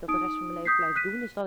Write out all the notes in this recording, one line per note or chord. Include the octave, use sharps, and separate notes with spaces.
D#4 D#6 D7
D#6 G6 B6 C7
F#6 B6 D#7